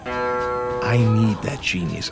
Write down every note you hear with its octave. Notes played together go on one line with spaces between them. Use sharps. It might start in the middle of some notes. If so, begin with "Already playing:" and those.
B2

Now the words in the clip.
I need that genius.